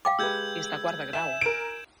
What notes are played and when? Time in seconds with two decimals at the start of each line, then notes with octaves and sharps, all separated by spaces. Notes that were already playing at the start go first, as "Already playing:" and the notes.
0.05 F5 G5 D6
0.19 G#3 G4 B4 E6 G6 G#6
1.13 E5 G#5 E7
1.41 A#4 D7